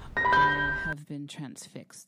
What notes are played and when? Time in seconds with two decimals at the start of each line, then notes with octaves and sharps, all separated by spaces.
0.17 A#6
0.25 B5
0.33 G6